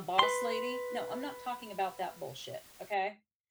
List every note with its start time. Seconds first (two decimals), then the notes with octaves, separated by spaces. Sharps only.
0.19 B4 C6